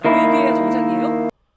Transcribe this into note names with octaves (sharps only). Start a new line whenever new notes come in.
D#3 A#3 E4